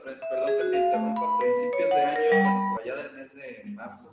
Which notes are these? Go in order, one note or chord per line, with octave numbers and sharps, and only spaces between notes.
E5
G#4
F#4
F5
A3
B5
B4
C#5
F#5
A#4
G3
B5